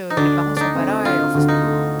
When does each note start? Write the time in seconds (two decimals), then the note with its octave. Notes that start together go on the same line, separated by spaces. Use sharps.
0.10 D#4
0.17 D2 D4
0.45 A3
0.57 D4 D#4
0.75 C4
1.05 D3 F4
1.34 D2
1.48 D#4
1.63 A3